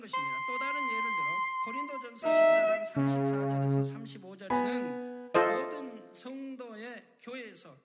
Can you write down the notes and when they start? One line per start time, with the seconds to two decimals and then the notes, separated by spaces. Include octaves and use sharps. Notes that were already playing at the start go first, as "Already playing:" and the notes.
0.14 C6
2.25 D#4 E5
2.96 C#3
4.50 B3 G#5 B5
5.35 F4 A4 C5 D#5